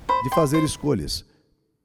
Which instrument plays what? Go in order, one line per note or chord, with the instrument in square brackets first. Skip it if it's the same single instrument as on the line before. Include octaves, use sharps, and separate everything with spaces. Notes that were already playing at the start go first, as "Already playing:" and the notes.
[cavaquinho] C5 [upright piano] B5
[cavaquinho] G5 C6
C5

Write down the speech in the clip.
de fazer escolhas.